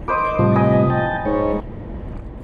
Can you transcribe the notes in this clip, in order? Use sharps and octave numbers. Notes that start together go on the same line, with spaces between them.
B4 C5 D#5 D6
A2 C3 F3 G3
B4 D#5 G#5
G5 A5
G#2 G#3 C#5